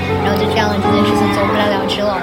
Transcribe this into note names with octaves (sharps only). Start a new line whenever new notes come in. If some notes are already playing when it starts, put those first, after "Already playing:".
Already playing: F#2 C#3 F#3 B3 F#4
A4
G#4
A2 G#3 D4 G#4
A4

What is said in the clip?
然后就这样，这件事情就不了了之了。